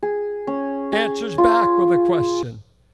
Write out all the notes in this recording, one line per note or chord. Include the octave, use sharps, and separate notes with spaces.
G#4
C#4
G#4
F4